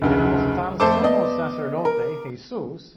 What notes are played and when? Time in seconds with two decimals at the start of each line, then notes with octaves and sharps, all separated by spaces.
0.02 F1 D2 C#3
0.80 F2 A3 A4 C5 A5 D6
1.01 B3 D5 D#5
1.85 A#4